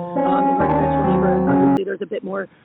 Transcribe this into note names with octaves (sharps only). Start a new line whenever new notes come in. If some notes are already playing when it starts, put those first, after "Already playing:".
Already playing: F3
C4 C#4
D#2 C#4
D4
C#4
F#3 C4
C#3 C#4